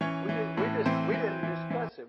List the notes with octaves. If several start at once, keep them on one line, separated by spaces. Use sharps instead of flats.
E3 C#4 C#5
E3
A2
E3 C4 C5
E3
E3
E3